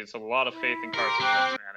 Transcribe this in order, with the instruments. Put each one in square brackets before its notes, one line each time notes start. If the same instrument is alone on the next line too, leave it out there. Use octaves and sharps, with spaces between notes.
[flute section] E4
[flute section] G4 C6 [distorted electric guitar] A#4
[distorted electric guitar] C4 [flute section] G5 D6 F#6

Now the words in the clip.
It's a lot of faith in Carson Wentz, man.